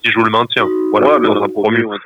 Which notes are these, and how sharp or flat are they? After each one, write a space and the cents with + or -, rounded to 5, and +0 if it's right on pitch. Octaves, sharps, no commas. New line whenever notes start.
D#4 +0 F#4 +0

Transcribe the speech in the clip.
qui joue le maintien. Voilà, dans un promu.